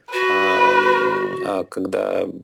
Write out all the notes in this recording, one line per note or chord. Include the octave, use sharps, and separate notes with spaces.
F#4 B4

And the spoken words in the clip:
когда